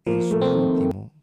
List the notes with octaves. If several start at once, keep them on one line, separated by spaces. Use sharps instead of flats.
F3 A#3
A3
C4
D#3